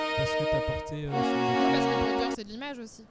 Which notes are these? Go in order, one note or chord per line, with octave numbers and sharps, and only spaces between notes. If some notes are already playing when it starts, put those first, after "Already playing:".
Already playing: D#4 A#4 D#5
A#3 C#4 F#4